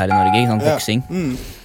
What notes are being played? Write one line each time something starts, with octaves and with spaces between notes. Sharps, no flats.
F#5 G#5 F6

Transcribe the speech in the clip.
her i Norge, ikke sant, Ja. boksing. Mm.